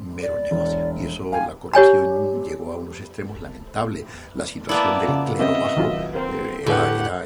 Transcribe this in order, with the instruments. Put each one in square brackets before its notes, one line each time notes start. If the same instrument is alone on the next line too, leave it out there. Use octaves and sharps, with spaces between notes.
[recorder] D5
[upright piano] E1
[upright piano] F5 G5 G#6 [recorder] G#5
[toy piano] G4 C#5 G#5 A#5
[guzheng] A#3 B3 E4 [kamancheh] D5 A5
[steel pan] C#3 F4
[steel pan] G3 C4 C#4 [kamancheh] D#5 E5
[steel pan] D#3 F#3 F4
[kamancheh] C4 [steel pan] A#4 C5
[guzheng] A2 [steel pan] D3 G#4 B4 [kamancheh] G4 F#5